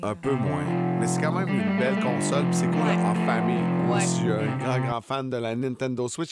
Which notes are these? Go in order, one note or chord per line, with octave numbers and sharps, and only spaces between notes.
C3
D3
C3 F3
G3
A3
G3
A3
G3
A3
D3 G3
C3 F3
F3 A3
F3 A3
C3 F3
D3
C3
C3